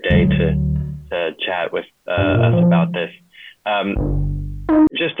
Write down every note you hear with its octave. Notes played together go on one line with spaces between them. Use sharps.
D2 F#3
G2
A#2
F3
G1
D#4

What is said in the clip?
day to to chat with uh, us about this. Um, just